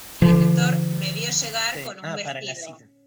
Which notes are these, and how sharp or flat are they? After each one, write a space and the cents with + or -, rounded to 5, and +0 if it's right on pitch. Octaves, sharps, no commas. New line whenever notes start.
D3 -5 F3 -40